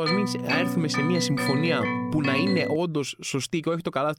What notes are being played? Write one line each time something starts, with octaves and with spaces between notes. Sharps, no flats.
B2 F#3 B3 B4
B2 F#3 B3 C#4 C#5
B2 F#3 B3
B4
B2 F#3 B3 C#5
B4
A4
B4
A2 F#3 B3
A2 F#3 B3 C#4 C#5
C#4 C#5
B4
B4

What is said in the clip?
Α μην έρθουμε σε μια συμφωνία που να είναι όντως σωστή και όχι το καλάθι